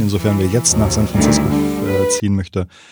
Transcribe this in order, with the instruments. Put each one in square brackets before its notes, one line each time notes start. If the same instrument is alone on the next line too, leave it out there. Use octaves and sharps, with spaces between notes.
[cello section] E3
D#2 B2 F3
D2 D#3 G3 E4
D3 G3
B4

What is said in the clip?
Insofern, wer jetzt nach San Francisco äh, ziehen möchte,